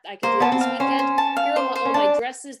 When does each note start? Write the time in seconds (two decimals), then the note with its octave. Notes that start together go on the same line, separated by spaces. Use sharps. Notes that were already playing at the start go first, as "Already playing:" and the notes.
0.23 A#3 C5
0.40 B3 A5
0.52 C4
0.61 F5
0.80 C#4 C5
0.99 C5
1.18 A5
1.37 F5
1.56 C5
1.76 C5
1.85 C#4
1.94 D4 A5